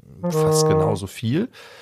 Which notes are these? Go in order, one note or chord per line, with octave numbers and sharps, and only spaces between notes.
F3
D#3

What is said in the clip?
fast genauso viel,